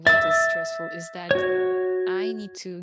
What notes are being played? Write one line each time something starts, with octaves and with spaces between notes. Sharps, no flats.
E5 E6 A6
F#4 C#5